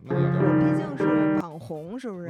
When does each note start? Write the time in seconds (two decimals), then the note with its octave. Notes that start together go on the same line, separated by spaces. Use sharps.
0.10 C#3 F3
0.40 D#3 G3
1.00 D#3 G3